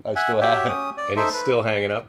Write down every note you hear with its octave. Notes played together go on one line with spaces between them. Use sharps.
E5 F#5 G#5
F#4 G4 C#5 E5 G5
C#4 D#6
D5
D#4 A4 C5 E5
B4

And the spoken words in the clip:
I still have it. and it's still hanging up.